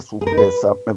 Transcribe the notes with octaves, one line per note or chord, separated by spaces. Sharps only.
G#4
A#4
D#4
B4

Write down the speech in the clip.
suhteessa me